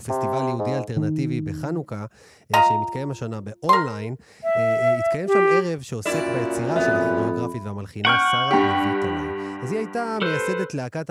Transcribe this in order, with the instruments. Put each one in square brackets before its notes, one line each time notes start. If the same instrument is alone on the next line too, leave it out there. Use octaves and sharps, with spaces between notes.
[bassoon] C3
G#2
[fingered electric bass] D#3
[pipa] F4 D#5 A#5
A#4 C6
[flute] E5
G4
[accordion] F#2 A#2 [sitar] E4 D5 E5
[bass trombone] F2 [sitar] B3 [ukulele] E5
[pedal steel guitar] F#5 C#6 [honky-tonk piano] F6 G6 D7
[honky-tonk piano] G2 G4
[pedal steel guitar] A4 B4 C5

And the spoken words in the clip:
פסטיבל יהודי אלטרנטיבי בחנוכה, אה, שמתקיים השנה באונליין. אה, יתקיים שם ערב שעוסק ביצירה של הכוריאוגרפית והמלחינה שרה לוי תנאי. אז היא הייתה מייסדת להקת